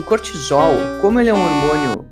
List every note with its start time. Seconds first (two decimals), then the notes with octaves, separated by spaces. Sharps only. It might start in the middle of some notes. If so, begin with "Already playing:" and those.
Already playing: G4
0.58 C#4
1.32 D4 F#4